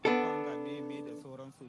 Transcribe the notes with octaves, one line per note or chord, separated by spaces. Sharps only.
B3 D4 A4